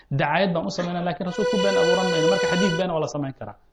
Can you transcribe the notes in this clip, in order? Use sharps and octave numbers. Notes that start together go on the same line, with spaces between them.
B4 F#6